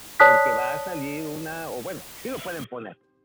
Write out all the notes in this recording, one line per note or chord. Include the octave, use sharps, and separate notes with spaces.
C#5 D5 A5 D#6 F#6 B6